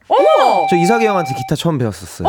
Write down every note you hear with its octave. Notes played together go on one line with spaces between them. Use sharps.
G5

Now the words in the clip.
어머! 저 이삭이 형한테 기타 처음 배웠었어요.